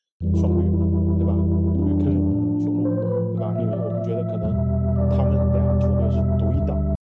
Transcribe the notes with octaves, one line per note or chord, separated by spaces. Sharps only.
F2 E3 G3
E4
F4
E4
C4
D4
A2 F3
C5
B4
E5
E5
D5
E5
E2 B2 G3
D5
D5
E5
D2 D3 G3